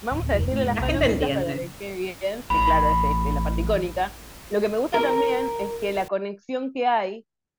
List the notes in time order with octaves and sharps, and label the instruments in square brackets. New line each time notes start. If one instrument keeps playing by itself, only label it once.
[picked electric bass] D1
F1
A2
G#3
C2
D1
[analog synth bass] A1 [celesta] B5
[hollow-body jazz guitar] A#4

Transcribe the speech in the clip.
vamos a Sí, decirle las La gente palomitas para entiende. quede bien. Sí, claro, es, es la parte icónica. Lo que me gusta también es que la conexión que hay